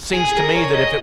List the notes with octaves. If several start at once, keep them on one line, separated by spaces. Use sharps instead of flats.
G#4
G#4
A#4
C#5
D#5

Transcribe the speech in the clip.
seems to me that if it